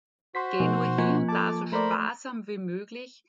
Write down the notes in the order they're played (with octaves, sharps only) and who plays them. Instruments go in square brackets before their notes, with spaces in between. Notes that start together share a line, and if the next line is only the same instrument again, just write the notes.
[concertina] F#4 C5 [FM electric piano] C6 B6
[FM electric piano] B2 D#4 [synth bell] F3
[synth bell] F3 A#3 F4
[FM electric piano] A4 A5 [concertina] D6
[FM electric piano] A3 D5 [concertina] A#4 C5 B5